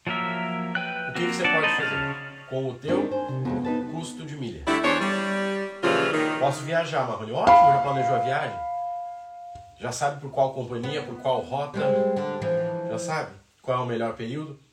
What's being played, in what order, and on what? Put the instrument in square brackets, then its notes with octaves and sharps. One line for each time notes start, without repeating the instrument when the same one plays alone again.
[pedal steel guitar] F3 F#3 A#3 A#4 E5
B4 G5 F#6
F3 A#3 C4 F#4
F#3 D4 D5 F#5 A5
D#4 C5 D#5 A5 B5
C#3 C#5 A5 F6
[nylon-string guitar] D#3 C4 D4
[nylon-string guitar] C5 [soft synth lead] G#5
[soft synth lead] C3
[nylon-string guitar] F2 F#3 G#3 [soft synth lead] B3
[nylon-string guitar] D#4 B4 A5
[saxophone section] D3 G3 A3 E4
E2 D4 C5 C#5
G3
A#2 C#3 E3 F3 G3 F4
D#3
[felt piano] F5 B5
[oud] B3
G3 G#3 C4
D3
E3 F3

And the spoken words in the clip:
O que, que você pode fazer? Com o teu custo de milha. Posso viajar, Marrone? Ótimo, já planejou a viagem? Já sabe por qual companhia, por qual rota? Já sabe qual é o melhor período?